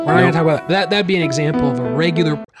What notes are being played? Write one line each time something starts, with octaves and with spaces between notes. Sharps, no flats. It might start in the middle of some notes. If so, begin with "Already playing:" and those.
Already playing: E4
F#4
E4
B3
A3
A3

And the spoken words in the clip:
We're not going to talk about that. that. That'd be an example of a regular